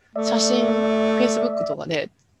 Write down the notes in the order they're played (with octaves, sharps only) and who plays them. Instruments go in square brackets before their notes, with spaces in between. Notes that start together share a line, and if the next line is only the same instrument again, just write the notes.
[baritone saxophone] A3 [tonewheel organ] D5 E5